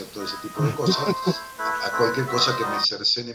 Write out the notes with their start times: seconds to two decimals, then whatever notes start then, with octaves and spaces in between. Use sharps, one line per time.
0.19 B3 E4 D#5
0.53 A3 C4 D#4 F#4
0.82 D#5
0.88 A3 D#4 F#4 C5
1.22 A3
1.28 E4
1.58 A3 E4 B4
1.92 A3 C4 E4
2.27 F#3 C4 F#4 E5
2.38 D#5
2.50 C5
2.61 G3 D#4 F#4 D#5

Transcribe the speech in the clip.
a todo ese tipo de cosas, a, cualquier cosa que me cercene